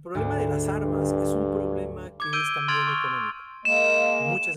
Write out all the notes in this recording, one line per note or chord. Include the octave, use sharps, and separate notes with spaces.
D2 G#2 F#4
G2
D6 G#6
E6 G6 D7 D#7 G7
C6 F6 G#6 A6 D7 F7
C#6
G#3 A#3 E7